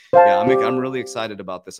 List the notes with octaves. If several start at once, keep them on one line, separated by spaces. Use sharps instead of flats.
C5 F5 A5
G4